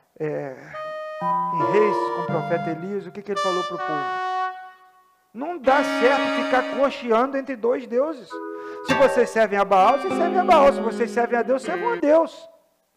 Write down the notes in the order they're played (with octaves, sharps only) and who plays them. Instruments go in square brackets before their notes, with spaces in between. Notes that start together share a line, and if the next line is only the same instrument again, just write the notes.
[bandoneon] D#5
[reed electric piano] F3 G5 [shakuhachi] B5
[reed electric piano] E4 F4 C#5 [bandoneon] A#4 D5
[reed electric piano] D3 G3 D4 [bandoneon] F5
[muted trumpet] D5
F#4
[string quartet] C#4 D#4 D5
[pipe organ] E4 G#4 B4
[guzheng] G4 C#5 A5 [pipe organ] D#5
[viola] C4 D6
[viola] G#3 [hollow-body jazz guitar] C4 F#4
[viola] F3